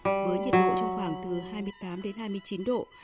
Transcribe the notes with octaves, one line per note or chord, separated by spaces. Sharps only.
G3
F#3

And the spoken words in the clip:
với nhiệt độ trong khoảng từ 28 đến 29 độ,